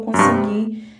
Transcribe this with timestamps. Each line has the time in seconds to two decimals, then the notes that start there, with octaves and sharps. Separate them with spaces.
0.14 F#2
0.19 G2
0.24 C3